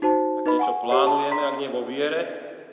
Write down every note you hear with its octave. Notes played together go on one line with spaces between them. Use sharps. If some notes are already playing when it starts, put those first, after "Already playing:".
D#4 F#4 C5 A5
D#4 B4 D#5 B5
F#5 G#5 C#6
G4 C#5 F#5
A5
A#5 C6 B6